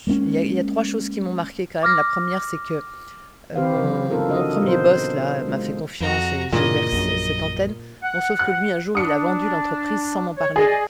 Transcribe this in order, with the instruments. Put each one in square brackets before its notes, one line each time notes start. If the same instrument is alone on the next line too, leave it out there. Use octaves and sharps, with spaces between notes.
[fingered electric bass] G#3 A#3 B3 C#4
[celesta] D6 F6 A#6
[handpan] D3 C4 G4 B4 C5 F5
C#3 E3 F#3
C#4 D#4 F4 A4 A#4
D4 F#4 D#5
A#2 B3 C5
G#3 F4
[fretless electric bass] F2 [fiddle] F#4 A#5
[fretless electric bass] G2 C#3 E3 [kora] A#2 [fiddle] D#5
[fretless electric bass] A#1 F#2
[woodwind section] F#5
[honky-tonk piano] F#6
[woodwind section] D4 [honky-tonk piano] D#6 C#7
[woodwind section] C#5
[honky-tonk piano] G#4 [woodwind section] D5 D#5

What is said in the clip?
y, y a trois choses qui m'ont marqué quand même. La première, c'est que mon, mon premier boss là m'a fait confiance et j'ai ouvert ce- cette antenne. Bon, sauf que lui, un jour, il a vendu l'entreprise sans m'en parler.